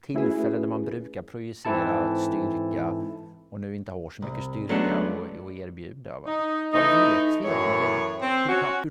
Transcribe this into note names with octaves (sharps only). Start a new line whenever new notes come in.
A3 C#4 E4 F#4 G#4 B4
G#2 E3 C4 E4 A4 A5
C2
F#3 G#3 A3 B3 C#4 D4
D#4
E3 A3 D#4
F#2 A2 E3 C#5
C4
C#4 F#4